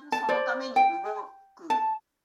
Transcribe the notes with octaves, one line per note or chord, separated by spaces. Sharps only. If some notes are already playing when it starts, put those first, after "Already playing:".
A5
C5 D5
G5
A5